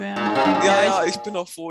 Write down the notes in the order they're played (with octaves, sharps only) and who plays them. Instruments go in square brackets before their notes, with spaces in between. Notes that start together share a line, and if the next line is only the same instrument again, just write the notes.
[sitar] A#2
G#2
C3
F#2
A#2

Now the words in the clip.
wert. Ja, Ja, ja, ich, bin auch froh.